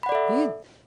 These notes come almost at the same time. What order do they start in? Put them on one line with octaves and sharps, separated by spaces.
B5 F#5 D5 A4 E5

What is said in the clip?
이게